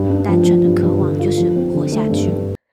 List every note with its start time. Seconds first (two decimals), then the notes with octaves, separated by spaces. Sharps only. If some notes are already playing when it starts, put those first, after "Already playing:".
Already playing: G2
0.10 D4
0.29 F3
0.46 F3
0.65 G2
0.83 G2
1.01 D3
1.19 F4
1.38 F3
1.56 C4
1.74 D3
1.92 A3
2.10 G2
2.28 G2